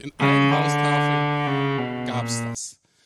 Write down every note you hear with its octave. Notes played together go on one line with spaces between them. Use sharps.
C#3
D3
C#3
B2
A#2